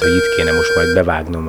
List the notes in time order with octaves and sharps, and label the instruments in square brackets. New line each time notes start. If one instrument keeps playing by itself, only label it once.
[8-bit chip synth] A#4 G6